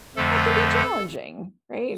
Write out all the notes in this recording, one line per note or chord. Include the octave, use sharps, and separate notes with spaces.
F2 D3 F3 A3 A4